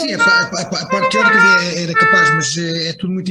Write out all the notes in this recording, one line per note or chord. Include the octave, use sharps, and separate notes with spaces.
A#4
C5
C5
C5
A#4
A4
A#4
A4